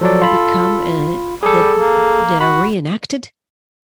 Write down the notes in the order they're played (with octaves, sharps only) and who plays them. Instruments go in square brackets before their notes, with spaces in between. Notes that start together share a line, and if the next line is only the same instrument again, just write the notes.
[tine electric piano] F3 F#3 D5 [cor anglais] A4
[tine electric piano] F4 B5
[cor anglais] G3 [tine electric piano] G#4 A4
[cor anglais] A#3
[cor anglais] F#4 [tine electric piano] B5